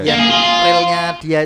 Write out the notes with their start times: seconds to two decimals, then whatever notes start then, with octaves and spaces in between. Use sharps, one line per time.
0.08 A#3
0.19 G#4
0.30 F4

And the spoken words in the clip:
ya? yang relnya dia